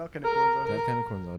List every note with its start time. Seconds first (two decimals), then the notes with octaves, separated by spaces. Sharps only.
0.24 A#4
0.65 A#4